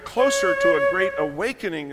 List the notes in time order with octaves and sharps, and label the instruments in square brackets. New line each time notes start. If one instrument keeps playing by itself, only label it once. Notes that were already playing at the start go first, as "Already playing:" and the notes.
[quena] C#5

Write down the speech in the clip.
closer to a great awakening